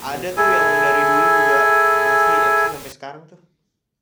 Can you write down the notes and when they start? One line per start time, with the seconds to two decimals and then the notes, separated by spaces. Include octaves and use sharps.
0.37 E4 G#4 A4 G#5